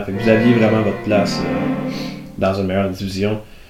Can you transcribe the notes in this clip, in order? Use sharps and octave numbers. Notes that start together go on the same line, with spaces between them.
B2 F#3 A3 F4 A#4 B4
D3 F#3 G#3 A#3 C4 D4